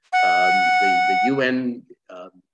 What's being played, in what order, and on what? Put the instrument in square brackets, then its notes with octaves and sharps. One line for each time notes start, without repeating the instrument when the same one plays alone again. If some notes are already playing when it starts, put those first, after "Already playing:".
[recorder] F#5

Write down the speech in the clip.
um, the the UN, um,